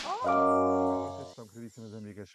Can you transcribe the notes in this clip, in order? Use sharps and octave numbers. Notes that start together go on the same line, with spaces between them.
F#2 D#5 F5 D6